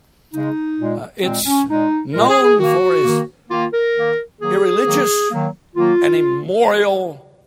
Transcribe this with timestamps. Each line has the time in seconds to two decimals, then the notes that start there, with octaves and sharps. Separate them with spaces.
0.33 C#3 G#3 D#4
0.79 A#2 G#3
1.23 A#2 G#3 C4
1.46 C#4
1.68 A#2 G#3 D#4
2.14 A#2 G#3 A#4
2.29 G#4
2.44 G#4
2.59 D#3 A#3 F#4
3.04 D#3 A#3
3.49 D#3 A#3 F4
3.73 A#4
3.95 D#3 A#3
4.40 D#3 F#3 A#3 G#4
4.85 D#3 F#3 A#3
5.31 D#3 F#3 A#3
5.75 D#3 F#3 A#3 F4